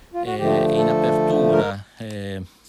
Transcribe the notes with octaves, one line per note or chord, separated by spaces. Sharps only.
F4
F#4
D3 F3 A3 G4
A4
A#4